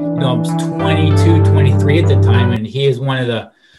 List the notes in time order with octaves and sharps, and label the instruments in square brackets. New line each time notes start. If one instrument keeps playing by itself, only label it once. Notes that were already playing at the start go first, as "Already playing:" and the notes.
Already playing: [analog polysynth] E3 D4
E3
E3
G2 G4
G2 A4
G2
G2
G2
F#3 B4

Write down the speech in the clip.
You know, I was 22, 23 at the time, and he is one of the